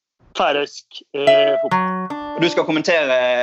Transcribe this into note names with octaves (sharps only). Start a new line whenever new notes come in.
E5
F#3
D4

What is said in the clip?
færøysk eh, fotball. Og Du skal kommentere